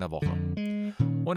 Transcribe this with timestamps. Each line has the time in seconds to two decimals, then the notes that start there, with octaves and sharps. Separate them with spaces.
0.22 F2 D3
0.57 G#3
0.99 A#2 D#3 C#4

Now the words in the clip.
der Woche. Und